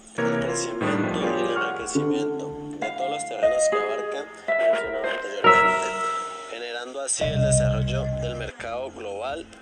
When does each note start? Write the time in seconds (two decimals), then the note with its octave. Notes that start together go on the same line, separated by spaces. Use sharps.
0.18 C3 E3 A#3 A#4 C#5 G#6
0.48 F4
0.81 A2 D#3 G3 D4
1.03 F3 G3 B3
1.20 F4 G4 G#4 A#4 C#5 D5
1.56 F#5 C#6 F6
1.95 D3
2.82 F5
3.43 D#5
3.72 G#4
4.48 E5
4.73 A#4
5.04 C5
5.44 A#4 E5
7.21 E1 C2 D#5